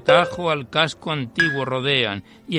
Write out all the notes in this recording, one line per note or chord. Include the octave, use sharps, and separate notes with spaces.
C5
G#6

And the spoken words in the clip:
Tajo al casco antiguo rodean y